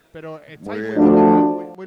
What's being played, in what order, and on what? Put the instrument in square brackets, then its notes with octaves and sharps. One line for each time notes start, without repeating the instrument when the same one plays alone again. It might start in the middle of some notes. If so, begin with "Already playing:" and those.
[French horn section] F3 A3 D4 F#4